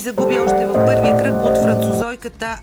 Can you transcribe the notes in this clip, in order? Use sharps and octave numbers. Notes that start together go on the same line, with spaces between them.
G3 A4 C5
G3 D5 F#5
A2 C5 D#5
A2 D5 F#5
G3
C5 D#5
A2